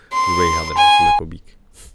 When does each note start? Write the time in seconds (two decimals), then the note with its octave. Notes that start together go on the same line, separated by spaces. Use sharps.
0.13 C6
0.78 G#5